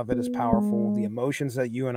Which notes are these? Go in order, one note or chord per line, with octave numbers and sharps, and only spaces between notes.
B3
G#3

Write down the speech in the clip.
of it is powerful. The emotions that you and